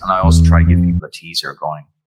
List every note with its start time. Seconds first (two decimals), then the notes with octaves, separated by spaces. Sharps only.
0.23 E2
0.67 F2